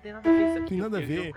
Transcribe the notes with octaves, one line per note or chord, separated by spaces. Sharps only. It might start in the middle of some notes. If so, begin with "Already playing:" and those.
E4